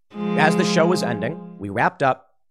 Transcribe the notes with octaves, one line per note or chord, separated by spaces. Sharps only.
F3 G#3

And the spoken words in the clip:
as the show was ending, we wrapped up,